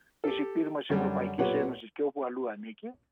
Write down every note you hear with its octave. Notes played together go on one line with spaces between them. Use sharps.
G4 A4
F#2 D3 G3
B1 A#2 G4 B4 C#5 F#5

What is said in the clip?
της υπήρμας Ευρωπαϊκής Ένωσης και όπου αλλού ανήκει,